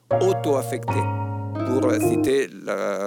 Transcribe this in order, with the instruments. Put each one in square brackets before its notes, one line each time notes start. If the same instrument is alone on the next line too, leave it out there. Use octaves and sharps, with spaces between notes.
[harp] A#2 [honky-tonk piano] C#5 F5
[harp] G#2 C#4 [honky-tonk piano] A#5 D#7
[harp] D#4 E4
[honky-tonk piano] D#2 F4 D#7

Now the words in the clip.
auto-affectée. Pour citer